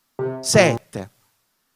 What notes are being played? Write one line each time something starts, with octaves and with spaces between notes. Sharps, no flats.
C3
A#2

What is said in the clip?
Sette.